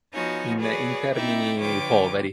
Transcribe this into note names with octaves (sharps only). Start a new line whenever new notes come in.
F3 B3 D#4 F#4 C#5 G#5
F#4 G#4 B4 C#5 D5
C4 D#4 E4 D5 E5 G5
D3 F3 B4 C#5 G5 D6